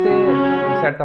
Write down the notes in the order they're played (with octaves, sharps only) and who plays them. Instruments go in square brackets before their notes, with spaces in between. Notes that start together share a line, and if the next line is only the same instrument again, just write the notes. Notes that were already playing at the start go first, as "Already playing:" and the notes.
Already playing: [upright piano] F#3 [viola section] F#4
[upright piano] C#3
[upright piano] C#3 [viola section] C#4
[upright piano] F#3
G#3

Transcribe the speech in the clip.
ser de certa